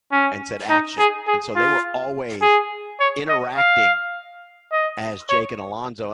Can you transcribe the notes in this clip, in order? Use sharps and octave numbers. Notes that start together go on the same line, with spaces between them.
C#4
D#4
G#4
G#4
F4
G#4
C#5
D#5
F5
D#5
C#5